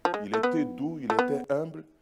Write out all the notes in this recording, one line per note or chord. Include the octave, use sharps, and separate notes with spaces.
F3
G#3
A3
B3
A3
B3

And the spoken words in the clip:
il était doux, il était humble,